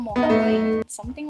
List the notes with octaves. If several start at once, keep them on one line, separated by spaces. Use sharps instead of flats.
B3
D#4
A3